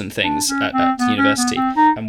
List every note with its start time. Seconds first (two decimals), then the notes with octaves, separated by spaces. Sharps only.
0.22 D4
0.47 C#4
0.73 C4
0.98 B3
1.18 C#4
1.37 B3
1.56 C4
1.76 D#4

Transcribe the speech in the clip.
and things at, at university, and